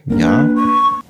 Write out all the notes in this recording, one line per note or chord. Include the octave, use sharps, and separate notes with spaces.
A#3 B3 D4 A#4
B4
C#6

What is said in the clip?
Ja,